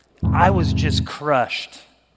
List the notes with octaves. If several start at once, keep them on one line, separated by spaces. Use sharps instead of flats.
E2 G#2 C3